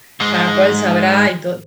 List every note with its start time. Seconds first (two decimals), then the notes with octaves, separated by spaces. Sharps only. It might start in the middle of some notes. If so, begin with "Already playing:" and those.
0.20 G#2 G#3